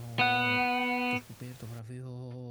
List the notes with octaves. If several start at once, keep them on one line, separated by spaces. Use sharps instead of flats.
B3 F#5